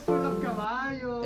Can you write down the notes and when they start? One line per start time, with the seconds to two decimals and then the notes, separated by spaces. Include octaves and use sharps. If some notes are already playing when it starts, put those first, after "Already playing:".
0.08 F3 F4 A4
0.31 G3